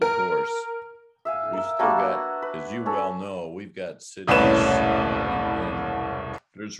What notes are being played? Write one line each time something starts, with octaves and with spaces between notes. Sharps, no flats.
A#4
E5 F5 G#5
A#4 E5
G3 A#3 D4 F#4
B4 F#5 G#5 A#5
B4
C#4 A4
E1 C2 A2 C#4 B4 E7